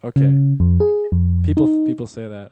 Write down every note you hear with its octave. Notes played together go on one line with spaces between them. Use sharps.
C#3
F2
G#4
F2
D#4